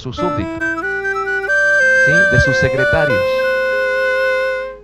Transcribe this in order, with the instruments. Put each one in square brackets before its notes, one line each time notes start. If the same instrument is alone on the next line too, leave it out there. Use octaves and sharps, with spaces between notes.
[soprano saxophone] D4 [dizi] E6
[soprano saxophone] E4
[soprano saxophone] E4 [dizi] G6
[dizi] E6
[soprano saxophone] G4 [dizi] F#6
[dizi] G6
E6
F#6
F#6
[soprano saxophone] D5 [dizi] G6
[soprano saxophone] C5
D5
C5
[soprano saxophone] D5 [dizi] F#6
[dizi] F#6
[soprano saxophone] C5
[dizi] G6
F#6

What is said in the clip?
sus súbditos, ¿sí? de sus secretarios,